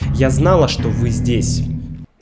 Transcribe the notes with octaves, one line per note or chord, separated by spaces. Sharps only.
F1 C#2
D#1 F#2 D3 B3